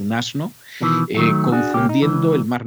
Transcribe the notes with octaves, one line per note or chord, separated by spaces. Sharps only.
B2 D#3 E3
D#3 F#3 A3
D4 F#4 G#4
C#2 A#3 C#4 G4
D#4
C#2 E3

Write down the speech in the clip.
un asno, eh, confundiendo el Mar